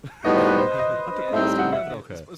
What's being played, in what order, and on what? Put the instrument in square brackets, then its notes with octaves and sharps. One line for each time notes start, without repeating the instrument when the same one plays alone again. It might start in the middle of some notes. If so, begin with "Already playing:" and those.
[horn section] A2 G3 B3 D#4 F#4 [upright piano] D#5
[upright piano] C5
B4
C5
D#5
[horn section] A2 G3 C4 D#4 [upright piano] E5
[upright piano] F#5
E5